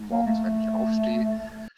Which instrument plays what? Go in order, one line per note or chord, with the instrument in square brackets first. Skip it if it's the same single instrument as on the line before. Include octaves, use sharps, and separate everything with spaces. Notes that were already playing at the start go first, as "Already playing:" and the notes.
[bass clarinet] A#3
A3